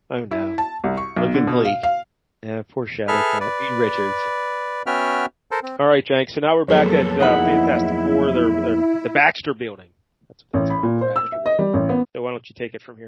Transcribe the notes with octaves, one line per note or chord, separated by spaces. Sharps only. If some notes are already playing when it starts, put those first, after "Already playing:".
E4
A5
C2
C#6
B1
D3
B2
F5
F5
G#4 A4 B4 E5 F6
B4 D5
B3 C#4 F#4 E5 G5 F6
A4 A#4 C5
C4
F2 F#3 A#3 B3 G#4 A4 C#5
D#4 E4 F#5 B5
A1
B5
A#2
C5
E6
E5
D#5
G3
A1
B3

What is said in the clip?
Oh no. Looking bleak. Yeah, poor Shadowcat. Reed Richards. All right, Jank. So now we're back at uh, Fantastic Four. They're, they're the Baxter Building. That's what that's called, the Baxter Building. So why don't you take it from here?